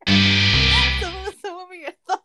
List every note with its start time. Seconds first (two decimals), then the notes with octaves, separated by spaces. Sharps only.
0.08 G2 B3 G4
0.53 C2